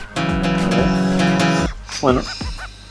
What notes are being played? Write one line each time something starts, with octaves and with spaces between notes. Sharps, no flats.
C#3 E3 F#3
C#3 E3
C#3 E3
C#3 E3
C#3 E3